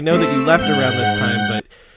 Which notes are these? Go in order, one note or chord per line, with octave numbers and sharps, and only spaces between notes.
A3 C4 E6
G#2 F#5 G6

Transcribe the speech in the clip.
know that you left around this time, but